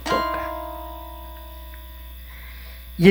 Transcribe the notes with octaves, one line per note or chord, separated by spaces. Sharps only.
D#4 E4 F5 C6